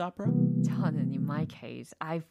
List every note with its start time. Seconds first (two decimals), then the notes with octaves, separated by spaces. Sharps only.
0.25 C3 E3 G3 A#3 B3